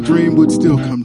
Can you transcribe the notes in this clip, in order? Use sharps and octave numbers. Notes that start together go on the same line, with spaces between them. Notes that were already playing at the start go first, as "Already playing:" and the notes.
Already playing: A#2
G3 B3 D#4
A#2
G3 B3 D#4
C3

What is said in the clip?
dream would still come